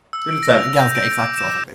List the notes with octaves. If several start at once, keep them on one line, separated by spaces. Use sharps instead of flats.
E6
D7
A#6
F7
G6
D7
D6
E7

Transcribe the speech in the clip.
Det är lite såhär, ganska exakt så faktiskt.